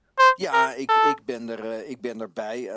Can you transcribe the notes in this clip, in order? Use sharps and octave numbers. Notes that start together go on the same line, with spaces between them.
C5
A#4
A4